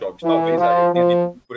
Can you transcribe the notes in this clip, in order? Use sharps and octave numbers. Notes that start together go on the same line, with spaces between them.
E3
F3
F3